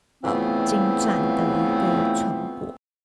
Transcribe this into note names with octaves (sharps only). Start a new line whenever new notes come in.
C#3 E3 F3 A3 B3 C4